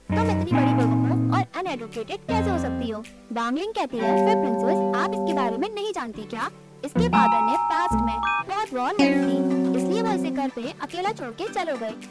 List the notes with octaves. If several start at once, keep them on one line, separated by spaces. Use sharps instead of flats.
F#2 D#4
A#2 C4 D#4 G#5
F2 C4 D#5
G3 B3 G4 C#5 F5 A5
D#2 F3 B3
F#3 A3 G#5 A#5 E6
B5
C2 A3
D6 G6 D#7
F#3 C4 C#4